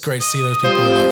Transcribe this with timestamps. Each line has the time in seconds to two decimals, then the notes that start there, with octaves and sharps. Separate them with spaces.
0.20 D#6
0.64 F3 G3 C4 C5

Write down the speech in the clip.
great to see those people like